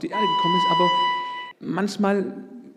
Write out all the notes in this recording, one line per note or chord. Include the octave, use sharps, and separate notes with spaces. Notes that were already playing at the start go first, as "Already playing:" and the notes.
B5